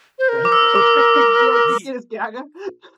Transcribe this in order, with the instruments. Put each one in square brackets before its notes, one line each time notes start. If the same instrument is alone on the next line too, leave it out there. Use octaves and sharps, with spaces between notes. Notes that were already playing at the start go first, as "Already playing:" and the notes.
[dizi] C5
A#4
[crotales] D6
E6
D6